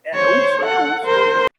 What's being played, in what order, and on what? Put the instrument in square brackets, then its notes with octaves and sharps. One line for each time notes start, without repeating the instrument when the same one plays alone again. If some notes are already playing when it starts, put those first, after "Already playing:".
[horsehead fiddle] C5 C#5
A4 F#5
A#4 C5